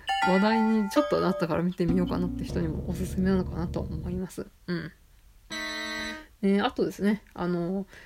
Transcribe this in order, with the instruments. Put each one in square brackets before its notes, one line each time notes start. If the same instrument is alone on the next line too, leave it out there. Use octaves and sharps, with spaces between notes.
[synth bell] G5 A6 F7 F#7
G5 A5 F6 B6
D5 D#6
[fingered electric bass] A#1 B3 C#4
D#1 C#2
[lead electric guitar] A3 [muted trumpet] D#4 [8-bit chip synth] B6